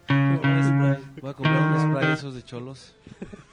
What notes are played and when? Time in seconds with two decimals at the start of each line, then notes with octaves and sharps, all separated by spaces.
0.10 C#3
0.44 C#3
1.45 D#3
2.02 D#3